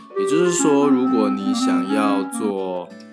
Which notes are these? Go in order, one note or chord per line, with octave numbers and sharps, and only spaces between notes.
G4
G4
F4
C#4
C4
C4
C4
A#3
C4
C#4
A#3